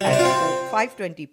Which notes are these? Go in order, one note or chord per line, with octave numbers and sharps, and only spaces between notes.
G3
C3
D4
F4
C4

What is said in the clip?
at 4, 5:20